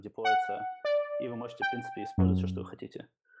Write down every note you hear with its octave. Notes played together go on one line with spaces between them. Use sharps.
F#5
D5
G5
F#2